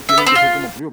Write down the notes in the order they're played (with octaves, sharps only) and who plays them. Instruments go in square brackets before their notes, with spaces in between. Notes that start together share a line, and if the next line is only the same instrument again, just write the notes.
[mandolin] E5
B3
C4
F4